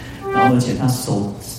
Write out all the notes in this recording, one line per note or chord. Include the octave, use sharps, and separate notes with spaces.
G4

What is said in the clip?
然后而且他手